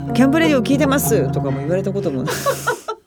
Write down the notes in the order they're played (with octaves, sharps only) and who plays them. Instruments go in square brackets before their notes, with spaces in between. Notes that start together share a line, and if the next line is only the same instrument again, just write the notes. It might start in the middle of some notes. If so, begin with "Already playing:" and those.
Already playing: [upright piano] E2 C#3
A#3
F#3
E2
C#3
C#3
G3
G4